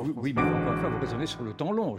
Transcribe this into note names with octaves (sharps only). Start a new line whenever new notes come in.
A1 G#2 D3 F#4 D6 D7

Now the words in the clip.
Oui, mais encore une fois, vous raisonnez sur le temps long.